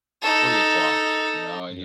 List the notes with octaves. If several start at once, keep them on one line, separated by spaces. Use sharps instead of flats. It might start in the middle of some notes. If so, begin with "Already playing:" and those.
D#4 A4